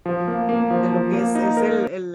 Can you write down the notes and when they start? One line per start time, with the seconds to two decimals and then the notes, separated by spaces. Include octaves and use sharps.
0.06 F3
0.28 A#3
0.49 A#3
0.70 F3
0.92 F3
1.13 A#3
1.35 D#4
1.57 A#4